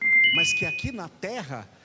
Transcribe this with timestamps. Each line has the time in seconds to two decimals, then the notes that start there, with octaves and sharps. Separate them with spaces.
0.01 C7
0.13 C7
0.24 F#7
0.35 D#7